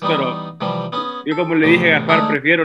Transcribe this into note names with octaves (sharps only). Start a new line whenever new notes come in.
E3 G3 B3 D#4
C3 E3 F3 G3
B3 C#4 G#4
A4
A1 E2 C3 E3 G5 A5
D3 G#3 A3 D#4 G#4 A4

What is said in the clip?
pero yo como le dije a Gaspar, prefiero